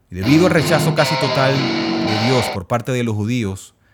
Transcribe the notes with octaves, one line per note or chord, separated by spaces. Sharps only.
F#2 D#4
G2 D#3 A3 C4 F4 A4
C5 E5 A#5
A#2 G4 D#5
F#3 A#3 D4 E4 F#4
G4 C5 D5 D#5 F#5 G5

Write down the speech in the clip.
Y debido al rechazo casi total de Dios por parte de los judíos,